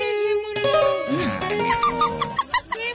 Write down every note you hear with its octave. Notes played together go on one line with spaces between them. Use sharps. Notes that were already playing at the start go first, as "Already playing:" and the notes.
Already playing: G#4
G#4
C#5
D#5
C#5
F#4
G#4
A#4